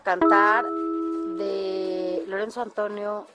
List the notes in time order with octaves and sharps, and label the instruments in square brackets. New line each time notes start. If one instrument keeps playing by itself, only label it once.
[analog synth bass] E4 [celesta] G#4 E6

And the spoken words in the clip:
Cantar, de Lorenzo Antonio,